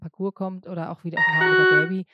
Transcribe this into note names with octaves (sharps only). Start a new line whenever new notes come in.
A#5
A#5
F#4